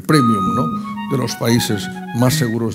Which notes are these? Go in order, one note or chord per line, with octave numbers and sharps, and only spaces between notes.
D#6
A#3
A#3
G#3
C#6
A#5
C#6
A#5
F#5
A#5
F#3 G#5
F#5
F#5
G#5
F#5
G#5
F#6
G#6
D#3 A#6